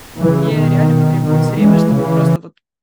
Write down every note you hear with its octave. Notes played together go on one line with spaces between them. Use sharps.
C#3 E3
B2 D#3
B2 D#3
E3 G#3
C#3 E3